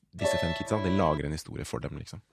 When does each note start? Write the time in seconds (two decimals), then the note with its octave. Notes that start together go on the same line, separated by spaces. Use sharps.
0.21 C#5 D5 E5 A5
0.66 E4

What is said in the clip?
disse fem kidsa. De lager en historie for dem, liksom.